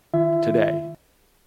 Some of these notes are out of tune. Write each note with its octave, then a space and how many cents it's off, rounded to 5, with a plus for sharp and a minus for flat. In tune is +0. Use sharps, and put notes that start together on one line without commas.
D#3 +0 F4 -45 E5 +15